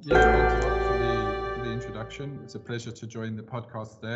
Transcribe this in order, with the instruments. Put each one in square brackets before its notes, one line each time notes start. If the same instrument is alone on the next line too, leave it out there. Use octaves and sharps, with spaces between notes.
[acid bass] A1 [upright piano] F#4 A4 G6 [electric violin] G4 D5 [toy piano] B4 F#5